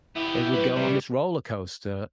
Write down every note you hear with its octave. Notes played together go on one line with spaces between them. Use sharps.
B3 E4 G4
F#3 B4
B2 G3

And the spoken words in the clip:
it would go on this roller coaster.